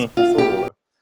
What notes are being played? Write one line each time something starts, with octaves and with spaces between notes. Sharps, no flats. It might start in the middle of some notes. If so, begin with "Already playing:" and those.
F4
G4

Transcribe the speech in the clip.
c'est pas sûr. Là.